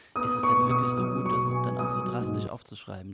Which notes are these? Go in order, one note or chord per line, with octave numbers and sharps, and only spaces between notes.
B3 D#6
C#6
B2
D#6
F#3 D#6
C#6
B2
G#5
F#3 D#6
G#2